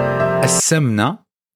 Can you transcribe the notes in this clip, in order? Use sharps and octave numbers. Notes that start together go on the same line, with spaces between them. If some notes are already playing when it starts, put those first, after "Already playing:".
Already playing: F2 C3 G3 A#3 C5 D5
E5